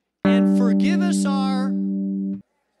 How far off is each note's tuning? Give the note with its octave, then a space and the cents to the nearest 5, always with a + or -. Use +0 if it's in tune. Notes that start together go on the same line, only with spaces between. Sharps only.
G3 -10 D4 +0